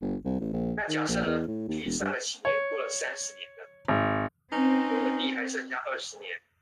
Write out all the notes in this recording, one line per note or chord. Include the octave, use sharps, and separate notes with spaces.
G1
C2
A1
A#1
D#3
A#1
E2
A2
D#2
E1
G2
C#5
G#1
C4 C#4 D#4 B4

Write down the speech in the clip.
那假设呢，距离上个禧年过了三十年了，我的地还剩下二十年